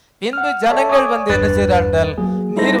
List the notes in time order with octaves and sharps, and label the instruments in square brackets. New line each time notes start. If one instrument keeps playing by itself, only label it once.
[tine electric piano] F#5 F6
A4 C#5 D5 E5 A5
C#5 D5 G#5 D6 D#6
G1 E2 G2 B4 F#6 A6
F#3 A#3 G#4
G3 D#4 E4 A4 C5 A#6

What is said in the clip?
பின்பு ஜனங்கள் வந்து என்ன செய்கிறார்கள் நீர்